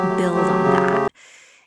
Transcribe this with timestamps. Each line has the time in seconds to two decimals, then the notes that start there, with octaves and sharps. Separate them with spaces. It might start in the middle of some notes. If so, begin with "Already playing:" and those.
Already playing: F#3 G4
0.09 A3
0.36 F#3
0.64 C#3
0.91 A3